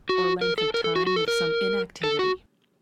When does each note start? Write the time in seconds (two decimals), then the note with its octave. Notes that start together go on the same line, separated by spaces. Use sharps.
0.09 F#4
0.41 A#4
0.58 A4
0.74 A#4
0.84 A4
0.96 F#4
1.07 F#4
1.16 A4
1.28 A#4
2.04 A4
2.19 F#4